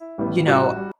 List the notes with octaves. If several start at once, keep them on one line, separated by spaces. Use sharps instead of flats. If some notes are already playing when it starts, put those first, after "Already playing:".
Already playing: E4
A1 A2 G3 B3
A1 A2 G3 F#4
G3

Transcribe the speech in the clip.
you know,